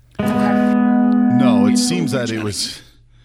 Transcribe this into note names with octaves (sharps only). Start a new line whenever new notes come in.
G#3 B3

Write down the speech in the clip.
Okay. No, it It's seems that it was